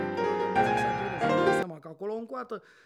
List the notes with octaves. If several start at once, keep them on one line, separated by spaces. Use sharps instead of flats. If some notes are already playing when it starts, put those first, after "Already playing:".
Already playing: G2 F3 C4 G4
A#4
G#4
A#4
C2 A#2 G#3 C4 G5
G#5
G#5
G2 D#3 A#3 F5
C5
F4
G4